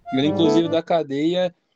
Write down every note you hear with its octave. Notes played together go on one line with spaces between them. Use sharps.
F5
G#2 G3
A3 B3 E4 A4
A2 E3 D4 D5